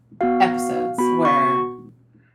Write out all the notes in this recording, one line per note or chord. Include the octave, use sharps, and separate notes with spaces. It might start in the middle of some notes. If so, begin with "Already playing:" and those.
B3 F#4 F5
B3 F#4 B5
C#6